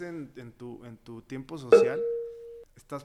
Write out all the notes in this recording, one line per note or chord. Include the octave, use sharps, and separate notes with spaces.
A#4